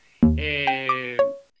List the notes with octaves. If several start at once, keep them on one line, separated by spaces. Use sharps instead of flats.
D#2
G5
D6
C#5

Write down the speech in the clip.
Eh,